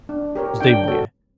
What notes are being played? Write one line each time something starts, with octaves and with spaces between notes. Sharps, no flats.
D4
G4 A#4 C#5
D4 G5
F#4 A4 C#5